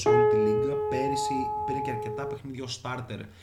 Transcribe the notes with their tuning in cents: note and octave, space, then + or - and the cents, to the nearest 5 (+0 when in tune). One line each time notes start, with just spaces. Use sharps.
G#4 +35